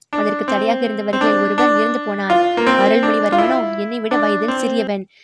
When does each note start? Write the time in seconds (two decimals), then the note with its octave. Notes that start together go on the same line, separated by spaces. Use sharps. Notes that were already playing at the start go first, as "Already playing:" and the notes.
0.13 D4
0.48 C4
1.13 C4
1.21 D4
1.58 D4
2.30 F4
2.57 A#3
2.67 C4
3.03 D4
3.32 F4
3.38 E4
4.11 D4
4.48 C4